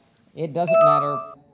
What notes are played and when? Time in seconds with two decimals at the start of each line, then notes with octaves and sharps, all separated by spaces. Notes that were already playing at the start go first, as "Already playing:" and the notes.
0.67 E5
0.74 E6
0.81 D#6
0.88 D6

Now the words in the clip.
it doesn't matter